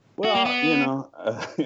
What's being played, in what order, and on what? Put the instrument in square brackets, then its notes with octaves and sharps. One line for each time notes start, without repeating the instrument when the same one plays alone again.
[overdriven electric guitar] F#4
A#3
B3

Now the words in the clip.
Well, you know, uh,